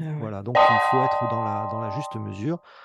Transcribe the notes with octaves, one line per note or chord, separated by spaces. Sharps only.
D5 D#5 G5 A5 C6 D#6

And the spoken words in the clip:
Ah ouais. Voilà. Donc, il faut être dans la, dans la juste mesure.